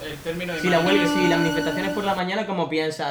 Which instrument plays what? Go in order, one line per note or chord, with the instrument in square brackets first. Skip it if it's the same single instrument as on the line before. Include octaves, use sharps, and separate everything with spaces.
[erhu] F#6
[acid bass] D4